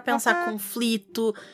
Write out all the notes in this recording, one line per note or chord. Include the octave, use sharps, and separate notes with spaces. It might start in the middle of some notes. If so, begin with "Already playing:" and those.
C#4
F4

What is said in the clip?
pensar conflito,